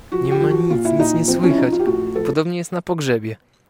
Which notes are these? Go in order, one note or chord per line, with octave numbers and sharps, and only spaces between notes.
F3 F#4
G4
F3
F#4
A#2 F4
E4
A#2 D#4
F3 C4
C#4
E4
F3 D#4
F4
G4
A2 F#4
F3 A4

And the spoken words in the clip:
Nie ma nic, nic nie słychać. Podobnie jest na pogrzebie.